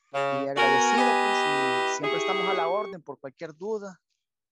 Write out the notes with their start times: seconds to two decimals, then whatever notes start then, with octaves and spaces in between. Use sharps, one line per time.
0.13 C#3
0.56 B3 F#4 A#4 G#5
0.96 G4 B4 D#5
1.53 E4
2.02 E4 G4 G#4 C#6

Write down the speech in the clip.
y agradecido, pues, y siempre estamos a la orden por cualquier duda